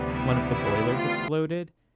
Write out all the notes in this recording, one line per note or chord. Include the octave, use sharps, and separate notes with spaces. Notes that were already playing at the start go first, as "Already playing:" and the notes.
Already playing: D2 C3 E3 G3 B3
E4
E4
F4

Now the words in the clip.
one of the boilers exploded,